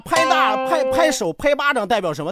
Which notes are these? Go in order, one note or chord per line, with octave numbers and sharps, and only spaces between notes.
C4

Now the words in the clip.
拍大拍拍手拍巴掌代表什么？